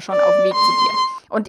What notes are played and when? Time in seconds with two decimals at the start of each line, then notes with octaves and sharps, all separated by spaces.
0.11 D5
0.54 C6